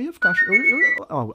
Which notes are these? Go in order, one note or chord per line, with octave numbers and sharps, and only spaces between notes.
F#6
A#6
C#7
C#7
B6